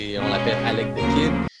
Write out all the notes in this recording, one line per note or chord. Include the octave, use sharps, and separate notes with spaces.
B2 G#3 C#4
D2 C#3 F3 A#3 A#4